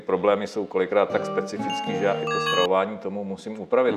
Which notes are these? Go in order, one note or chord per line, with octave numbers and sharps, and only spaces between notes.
D#3 G3 D5
A3 C#4
F7
D#3 E3 A#3
D6 G#6
C#6 G#6 F#7